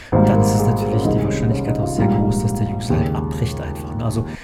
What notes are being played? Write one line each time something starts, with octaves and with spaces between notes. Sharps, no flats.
G#1 G#2 G3 A#3 C5
A#4
G#4
G#4
G#4
C#4
C2 C3 D#3 G#3 D#4
C#4
C#4
D#4
F4
A#1 G#2 G3 A#3
D#2 C#3 G#3 G4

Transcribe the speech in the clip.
dann ist es natürlich die Wahrscheinlichkeit auch sehr groß, dass der User halt abbricht einfach. Ne? Also